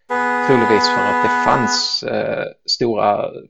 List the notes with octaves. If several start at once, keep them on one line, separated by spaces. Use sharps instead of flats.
B3 G#4 B4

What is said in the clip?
troligtvis för att det fanns eh, stora